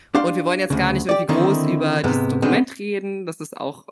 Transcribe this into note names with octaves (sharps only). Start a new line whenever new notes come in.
D4 G4 F5 C6
D2 C#3
G4 D5
D3 D#3 A#3 C4 D#4 E4
G#2 C3 G#3 B3
B2 D3 D#3 G#3 B3 C4